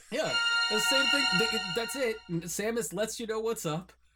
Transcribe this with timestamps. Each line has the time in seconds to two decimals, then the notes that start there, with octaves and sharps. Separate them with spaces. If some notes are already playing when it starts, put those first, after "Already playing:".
0.23 F#5 A#5 F6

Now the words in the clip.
yeah, the same thing. That's it. Samus lets you know what's up,